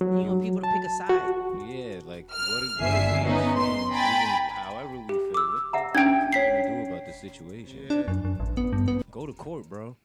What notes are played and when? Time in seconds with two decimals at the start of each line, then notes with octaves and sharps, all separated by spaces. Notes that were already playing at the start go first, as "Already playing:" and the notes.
0.01 F#3
0.63 A5
1.09 F#4
2.33 F6
2.78 G1 D#2 D3 E5 G#5 C7
3.23 B3 C#4 D#4
3.56 C6
3.92 G5 G#5 A#5 B5 A6
5.09 G4
5.34 D6 E6
5.73 E5 F#5 A#5
5.95 C#4 D4 G5 G#6
6.33 C#5 B6 C7
7.90 D4
8.08 F#2
8.25 F#2
8.40 A1
8.57 B3
8.73 G2
8.88 B3